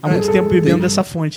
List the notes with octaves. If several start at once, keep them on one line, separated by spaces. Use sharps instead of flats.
G2 A4
G#4
A4
E3 G#3
G2